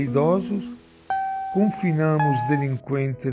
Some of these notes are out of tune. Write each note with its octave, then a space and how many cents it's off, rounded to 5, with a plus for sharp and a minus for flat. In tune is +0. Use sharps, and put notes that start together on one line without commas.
B3 -40
G5 -25
G#5 +30